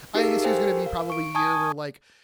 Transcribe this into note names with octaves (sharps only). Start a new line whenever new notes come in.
D#4 G4 G#4 A#4 E5 F5
G4 A4 A#4 C5 G5 G#5
A#4 F5
C#6 D7
G#5 A5 C#6 D#6 G#6